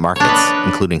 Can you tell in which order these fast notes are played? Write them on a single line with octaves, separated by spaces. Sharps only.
C#5 D4 D#5 B4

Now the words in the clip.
markets, including